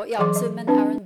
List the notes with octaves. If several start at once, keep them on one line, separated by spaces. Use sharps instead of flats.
E3 F#3 G#4 D#5 C6 D6
D#5
C4 D4 B4 A5